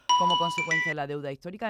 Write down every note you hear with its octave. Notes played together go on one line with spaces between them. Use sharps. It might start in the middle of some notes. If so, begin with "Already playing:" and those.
B5
F#7
D7
B6